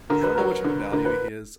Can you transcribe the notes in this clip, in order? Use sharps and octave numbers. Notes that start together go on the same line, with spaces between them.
D3 A#4
B4
F#3 A#4
D3
D3 A#4
B4